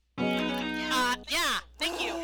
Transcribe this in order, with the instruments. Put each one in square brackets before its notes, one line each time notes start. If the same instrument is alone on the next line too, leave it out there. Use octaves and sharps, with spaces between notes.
[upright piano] F#3 B3 G#4 D#5 [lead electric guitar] C#4
[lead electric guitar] D#4
C#4
D#4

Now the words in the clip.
uh, yeah. Uh, yeah, thank you.